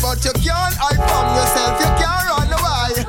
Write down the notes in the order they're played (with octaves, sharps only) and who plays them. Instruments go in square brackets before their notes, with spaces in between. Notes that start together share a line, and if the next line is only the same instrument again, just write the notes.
[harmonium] F#4 G#4 A4 D5 F#5 G#5